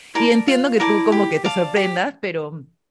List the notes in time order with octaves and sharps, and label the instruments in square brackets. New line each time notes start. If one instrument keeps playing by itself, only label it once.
[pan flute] E4 [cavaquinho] A#4 D5 A5
[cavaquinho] F4
[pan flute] E4 [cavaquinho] A#4 D5 A5
[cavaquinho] G4
D5 F5 A5
G4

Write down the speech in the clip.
Y entiendo que tú como que te sorprendas, pero...